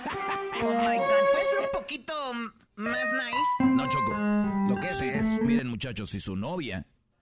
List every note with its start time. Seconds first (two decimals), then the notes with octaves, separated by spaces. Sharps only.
0.13 G4
0.58 A#3
0.99 C#5
2.86 D#5
3.33 B5
3.60 C4
3.81 C5
4.11 G#3
4.44 G3
4.76 G4
5.15 A3
5.41 A#3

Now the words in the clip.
oh my God. ¿Puede ser un poquito más nice? No, Choco. Lo que es, es. Miren, muchachos, si su novia